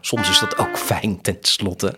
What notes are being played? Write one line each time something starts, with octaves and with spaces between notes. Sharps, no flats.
D4
F4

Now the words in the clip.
Soms is dat ook fijn ten slotte.